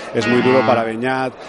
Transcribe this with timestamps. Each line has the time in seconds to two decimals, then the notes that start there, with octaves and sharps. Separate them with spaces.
0.21 G#3
0.31 F#2
0.41 A2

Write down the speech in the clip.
Es muy duro para Beñat,